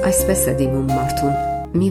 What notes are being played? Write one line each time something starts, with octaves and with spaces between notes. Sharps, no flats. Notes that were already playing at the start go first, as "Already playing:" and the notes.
Already playing: C5
F5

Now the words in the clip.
այսպես է դիմում մարդուն. մի